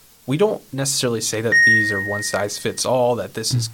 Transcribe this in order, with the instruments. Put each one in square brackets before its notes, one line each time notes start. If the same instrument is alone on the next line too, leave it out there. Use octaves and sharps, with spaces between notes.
[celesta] A#6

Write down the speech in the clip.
We don't necessarily say that these are one size fits all, that this is mm.